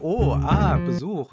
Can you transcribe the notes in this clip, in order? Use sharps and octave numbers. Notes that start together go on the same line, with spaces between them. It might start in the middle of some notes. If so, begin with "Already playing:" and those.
D2 C#3
D2 C#3 G3
G#3
G3
F3